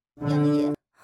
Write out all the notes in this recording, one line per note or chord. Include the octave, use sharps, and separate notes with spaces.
D3